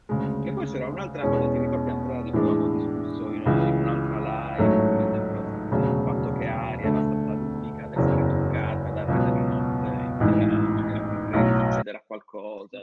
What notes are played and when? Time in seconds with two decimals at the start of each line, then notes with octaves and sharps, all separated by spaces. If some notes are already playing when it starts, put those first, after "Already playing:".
0.09 D2 C#3 G#3
1.22 E2 B2 G#3 C#4
2.33 A2 E3 G#3 D4
3.46 C#2 C#3 E3
4.58 A1 G#2 F#3 A3 C#4
5.71 E1 D2 C#3 F#3
6.83 D2 D3 A3
7.96 F#1 E2 C#3 F#3
9.08 C#2 B2 F#3 B3
10.20 A1 G#2 E3
11.33 B1 A2 F#3